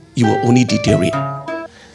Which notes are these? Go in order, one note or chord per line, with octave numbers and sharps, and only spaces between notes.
G4
D5
E5
C#3
E4